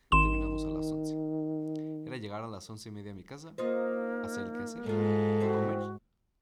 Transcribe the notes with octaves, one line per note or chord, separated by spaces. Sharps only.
G#1 D#3 C6 E7
A#3 D#4 F4 C5
G#2 F#3 F4 A4
G3 C4 E4 F#4